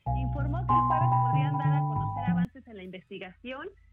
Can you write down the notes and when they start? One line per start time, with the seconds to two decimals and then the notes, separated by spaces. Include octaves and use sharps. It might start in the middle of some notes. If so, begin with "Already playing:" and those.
0.06 B1 F5 G#5
0.38 B1
0.69 B2 G#5 C6
0.90 G5 B5
1.01 B2
1.12 G5 B5
1.33 D3
1.54 G5 B5
1.65 D3
1.75 G5 B5
1.96 G#1 G5 B5
2.16 F5 G#5
2.27 F3